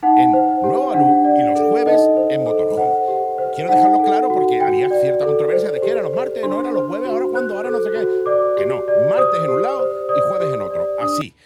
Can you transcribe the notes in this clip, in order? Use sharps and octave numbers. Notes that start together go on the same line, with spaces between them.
D#4 F#5
C5
G4
D4 F#5
D5
A4
D#4 D#5
C5
A4
C5 F#5
G4
C5
D#4 F#5
A4
F#4
F#4 G5
D5
A4
C5
G4
C5
D4 C6
C5
F#4
C5 F#6
A4
F#4
D5 D6
G4
D5
C5 D#6
G4
C5
D5 D#6
G4
D5
D4 D#6